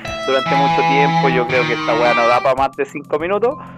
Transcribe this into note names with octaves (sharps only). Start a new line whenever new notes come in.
E5
E3
D#3
G4